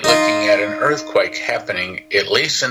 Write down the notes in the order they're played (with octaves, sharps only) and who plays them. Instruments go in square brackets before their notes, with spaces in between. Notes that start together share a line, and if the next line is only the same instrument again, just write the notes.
[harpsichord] D#4 F4